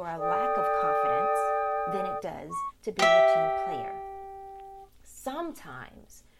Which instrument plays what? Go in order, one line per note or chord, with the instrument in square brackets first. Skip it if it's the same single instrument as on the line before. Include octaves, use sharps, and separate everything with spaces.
[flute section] A4 D5 G5 D#6
C#6
[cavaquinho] G4 E5